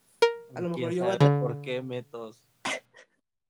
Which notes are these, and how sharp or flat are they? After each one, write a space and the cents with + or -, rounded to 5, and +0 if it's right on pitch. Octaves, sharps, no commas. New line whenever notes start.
A#4 +5
D3 -40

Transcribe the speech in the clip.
A lo mejor yo batallo. ¿Por qué métodos?